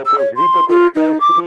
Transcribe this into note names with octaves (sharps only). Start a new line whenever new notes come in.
E6
C#5
C6
F4
D#4
D6